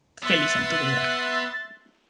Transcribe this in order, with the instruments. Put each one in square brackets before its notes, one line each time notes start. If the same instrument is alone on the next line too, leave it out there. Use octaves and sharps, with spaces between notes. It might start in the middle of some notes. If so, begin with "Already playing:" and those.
[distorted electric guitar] B3 [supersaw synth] E5 C6 F#6 [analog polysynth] A6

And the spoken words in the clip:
feliz en tu vida.